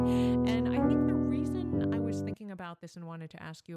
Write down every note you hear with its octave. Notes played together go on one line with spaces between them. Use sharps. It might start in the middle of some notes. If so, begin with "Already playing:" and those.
Already playing: E2 B2 B3
C#4
E2 B2 D4
G2 D3